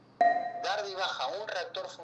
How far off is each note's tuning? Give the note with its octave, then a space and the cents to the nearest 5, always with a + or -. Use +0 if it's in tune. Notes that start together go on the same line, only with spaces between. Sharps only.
F5 +5